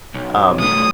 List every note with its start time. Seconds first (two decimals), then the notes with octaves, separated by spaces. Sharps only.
0.14 B1
0.60 F#2 A3 D#6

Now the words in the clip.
um,